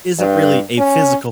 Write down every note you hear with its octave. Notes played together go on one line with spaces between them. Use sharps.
G2
C#4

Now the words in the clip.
isn't really a physical